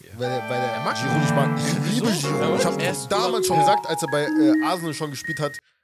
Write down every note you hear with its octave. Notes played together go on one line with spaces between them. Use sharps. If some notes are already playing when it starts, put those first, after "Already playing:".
A3 D5 G5
D3 E3 A#3
F#2 C#3 G3 A#3 C4 F#4 G#4 A#4
F#4
G#5
A#5
G#6
D#4
A#6
A#6